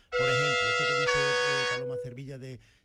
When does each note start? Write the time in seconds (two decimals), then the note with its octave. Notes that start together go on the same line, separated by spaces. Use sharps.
0.13 B4 E5 F5
1.05 B3 D#4 C#5